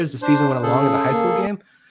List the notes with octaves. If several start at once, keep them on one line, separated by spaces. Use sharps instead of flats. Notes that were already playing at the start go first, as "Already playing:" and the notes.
D4 C5
C#3 G#4 A4
A#3